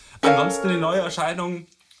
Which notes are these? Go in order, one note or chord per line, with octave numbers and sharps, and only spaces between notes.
C#4 A4 A#4 C#5 F5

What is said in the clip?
Ansonsten die neue Erscheinung,